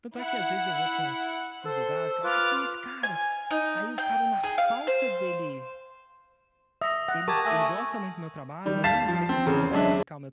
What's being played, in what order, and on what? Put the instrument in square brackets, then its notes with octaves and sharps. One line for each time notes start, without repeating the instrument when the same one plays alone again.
[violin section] E4 F#5
[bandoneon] A4 [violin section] C5
[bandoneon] F4 B4 [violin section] D6 F6
[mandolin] G#5
D#4
G5
G#4
F5
C5
[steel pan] E5 [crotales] D#6 A#6
[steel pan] F#5
[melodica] G4 A5 [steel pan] A#4 [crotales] C#6 G#6
[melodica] A3 G#5 [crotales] E6 A#6
[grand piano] D#3 G3
F5 A5 A6 B6 C7 E7
F3
C4
E2 C#3
F#3 G#3 D4 E5